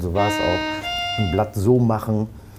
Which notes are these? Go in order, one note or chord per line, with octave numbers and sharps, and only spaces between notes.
D#4
F5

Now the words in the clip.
so war es auch, ein Blatt so machen,